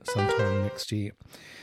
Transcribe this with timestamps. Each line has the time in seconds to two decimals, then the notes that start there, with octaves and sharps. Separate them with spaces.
0.08 B4
0.18 G4
0.29 A#4
0.39 C5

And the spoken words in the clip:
sometime next year.